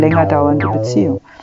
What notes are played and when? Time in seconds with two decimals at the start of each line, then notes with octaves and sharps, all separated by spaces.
0.11 G2
0.40 F#2
0.51 A2
0.60 G2
0.71 A2
0.87 B2
1.02 G2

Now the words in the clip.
länger dauernde Beziehung.